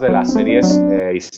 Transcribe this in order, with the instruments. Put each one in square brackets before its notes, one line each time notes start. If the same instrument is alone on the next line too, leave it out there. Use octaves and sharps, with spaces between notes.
[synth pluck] F#3 [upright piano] B3
[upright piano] C4
[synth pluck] A3
[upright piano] D4
[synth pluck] F#3
[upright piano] D4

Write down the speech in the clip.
de las series eh,